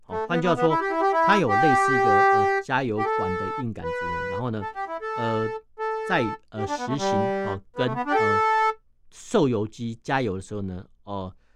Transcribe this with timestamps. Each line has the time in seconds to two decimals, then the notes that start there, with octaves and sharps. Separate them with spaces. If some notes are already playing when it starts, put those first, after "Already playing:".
0.11 A3
0.30 B3
0.43 B3
0.57 B3
0.70 E4
0.81 G4
0.90 E4
1.01 G4
1.13 E4
1.49 G4
2.99 G4
3.05 A4
3.84 B4
4.62 A4
4.76 G4
4.88 E4
5.01 A4
5.79 A4
6.58 G4
6.68 D4
6.78 B3
6.87 A3
6.98 G3
7.76 B3
7.86 A3
7.95 B3
8.06 D4
8.11 G4
8.15 A4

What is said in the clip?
哦，换句话说。它有类似一个呃加油管的硬杆子，然后呢，呃，在呃实行哦跟呃受油机加油的时候呢，哦